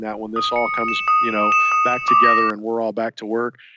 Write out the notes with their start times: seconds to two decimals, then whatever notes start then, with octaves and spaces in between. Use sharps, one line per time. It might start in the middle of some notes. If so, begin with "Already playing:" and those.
0.36 D#6
0.56 C#7
0.88 E7
1.08 D#6
1.52 E7
1.72 D#6
1.94 E7
2.08 D6
2.24 A#6